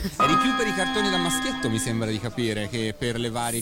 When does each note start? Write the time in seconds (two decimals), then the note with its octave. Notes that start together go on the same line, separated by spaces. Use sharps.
0.20 C4 D#6 G#6